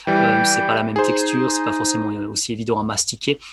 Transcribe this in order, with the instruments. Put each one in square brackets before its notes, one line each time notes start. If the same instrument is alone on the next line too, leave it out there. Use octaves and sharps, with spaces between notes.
[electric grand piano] E3 G3 [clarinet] G5
[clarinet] D#4 [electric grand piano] G#4 C5